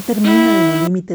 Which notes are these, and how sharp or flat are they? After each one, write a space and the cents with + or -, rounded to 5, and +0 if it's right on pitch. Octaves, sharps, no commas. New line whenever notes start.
E4 -10 F#5 +40